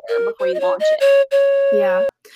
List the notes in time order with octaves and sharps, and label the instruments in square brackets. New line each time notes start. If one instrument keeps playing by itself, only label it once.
[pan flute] A#4
C5
D#5
C#5
D#5
C#5
C#5